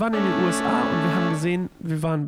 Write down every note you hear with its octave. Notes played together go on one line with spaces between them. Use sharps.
A3 C#4 D4